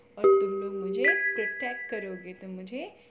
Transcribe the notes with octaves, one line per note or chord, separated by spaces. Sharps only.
G4
G#6 B6